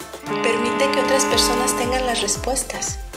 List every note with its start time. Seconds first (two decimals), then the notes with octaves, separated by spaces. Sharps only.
0.25 G#3 D4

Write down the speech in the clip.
Permite que otras personas tengan las respuestas.